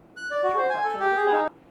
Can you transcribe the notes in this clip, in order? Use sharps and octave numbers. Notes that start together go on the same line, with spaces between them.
F#6
D5
F#4
C5
G#5
A4
G4
G#4
D#4